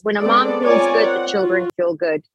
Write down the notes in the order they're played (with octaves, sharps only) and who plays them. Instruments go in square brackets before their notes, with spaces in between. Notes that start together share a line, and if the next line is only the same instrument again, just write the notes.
[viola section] G#3 B3 C4 D4 A4 D5
C4 F4 A#4 C#5 D5 G#5
C4 F#5
F4 F#4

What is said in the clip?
When a mom feels good, the children feel good.